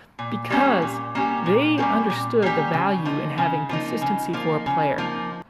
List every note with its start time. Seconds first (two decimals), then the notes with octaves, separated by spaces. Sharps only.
0.19 A#2
0.50 G3 A#3 C#4 G4
0.82 A#2
1.15 G3 A#3 C#4 G4
1.46 A#2
1.78 G3 A#3 C#4 G4
2.10 A#2
2.42 G3 A#3 C#4 G4
2.73 C#3
3.05 F3 A#3 D#4
3.38 C#3
3.69 F3 A#3 D#4
4.01 C#3
4.33 F3 A#3 D#4
4.66 C#3
4.98 F3 A#3 D#4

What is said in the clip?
because they understood the value in having consistency for a player.